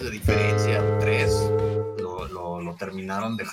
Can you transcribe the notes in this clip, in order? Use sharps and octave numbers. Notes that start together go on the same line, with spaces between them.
G#2 A4